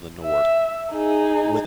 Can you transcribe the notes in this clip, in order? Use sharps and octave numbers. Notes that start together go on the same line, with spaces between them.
E5
D#4 G#4